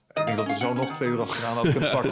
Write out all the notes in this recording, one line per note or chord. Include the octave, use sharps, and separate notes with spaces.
D#3 D#5
F5
A#3
D#5
C#4 F5
C#4 F#5
C#4
F#5
D#3
D#3
C#4
A#3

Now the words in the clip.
ik denk dat we zo nog twee uur achteraan hadden kunnen pakken.